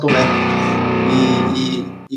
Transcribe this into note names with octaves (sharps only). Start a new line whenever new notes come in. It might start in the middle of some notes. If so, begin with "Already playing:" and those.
F#2 B2